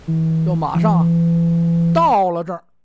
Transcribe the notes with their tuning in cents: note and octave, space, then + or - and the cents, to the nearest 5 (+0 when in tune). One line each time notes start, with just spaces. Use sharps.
E3 -35
E3 +30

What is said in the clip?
就马上啊，到了这儿